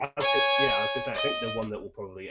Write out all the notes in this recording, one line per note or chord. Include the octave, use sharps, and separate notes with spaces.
C#5 G#5
D#5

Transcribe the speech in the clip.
I was gonna, yeah, I was gonna say I think the one that will probably